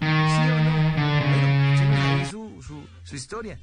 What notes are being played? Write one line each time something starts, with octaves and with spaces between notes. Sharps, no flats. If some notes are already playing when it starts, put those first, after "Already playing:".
D#3
D3
C#3
C#3